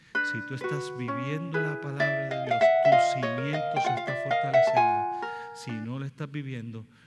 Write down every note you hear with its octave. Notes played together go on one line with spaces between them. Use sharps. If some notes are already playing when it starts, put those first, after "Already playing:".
D4 B4
F#4 B4
C#4
E4 G#4 B4
E4 D5 E5
D#5 F5
A4
F5
E5 F#5
E5
F4 D#5 F5
C#5 D#5
A#4
D#5 F5
G5
F4 F#5
F5
D5 E5
A#4 D#5 F5
E5 F#5
A5
F4 F#5 G#5
A#4
D4